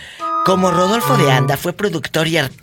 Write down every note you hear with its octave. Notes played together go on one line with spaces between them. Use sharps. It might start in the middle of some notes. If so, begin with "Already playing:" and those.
E4 D#6
A5
C#3 B4 D6